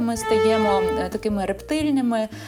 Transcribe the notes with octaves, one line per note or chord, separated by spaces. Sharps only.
A4